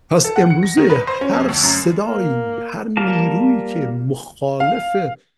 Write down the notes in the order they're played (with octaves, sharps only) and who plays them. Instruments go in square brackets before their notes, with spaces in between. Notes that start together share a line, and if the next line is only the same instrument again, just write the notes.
[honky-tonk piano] A4
F#5
C#7
A#6
D#3
B4
C5
C#4
F2
D2
F#2
[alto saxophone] A#3
[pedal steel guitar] G3 A#3 F4 A#4 A5
[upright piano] F5